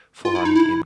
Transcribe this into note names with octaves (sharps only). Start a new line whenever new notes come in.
F4
E4
D#4
E4